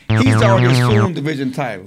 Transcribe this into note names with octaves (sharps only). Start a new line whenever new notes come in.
A2
A2
A#2
B2
C3
B2
A2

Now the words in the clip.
He's already assumed division title.